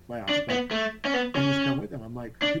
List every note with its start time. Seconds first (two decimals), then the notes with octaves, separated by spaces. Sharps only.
0.29 D4
0.50 B3
0.71 A3
1.05 C#4
1.14 B3
1.35 C#4
2.42 D4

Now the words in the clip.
playoffs, but can you just come with them? I'm like, you